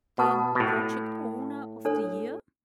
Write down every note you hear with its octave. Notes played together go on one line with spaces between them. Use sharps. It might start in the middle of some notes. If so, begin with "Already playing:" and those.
B2 B4 F#5 A5
B2
A2
D4 A4 C#5